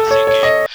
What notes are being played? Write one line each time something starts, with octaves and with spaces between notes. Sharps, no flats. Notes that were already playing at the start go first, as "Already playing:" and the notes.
Already playing: A4
C#5
C#5
D#5